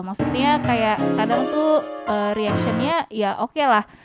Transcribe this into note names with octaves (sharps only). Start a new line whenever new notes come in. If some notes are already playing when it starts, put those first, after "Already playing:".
E2 B2 D3 D#3
B1
C#3 F3 C#4 D#4 F4 G#4
D#4 F4 G#4 C#5 D5
F5 C6
F#1 A2 F3 D#4 C5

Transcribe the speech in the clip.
Maksudnya kayak kadang tuh eh, reactionnya ya oke lah.